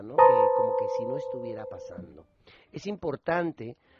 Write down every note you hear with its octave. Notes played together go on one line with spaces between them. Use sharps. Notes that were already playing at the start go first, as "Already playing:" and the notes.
B4 C5 A5 A#5 D#6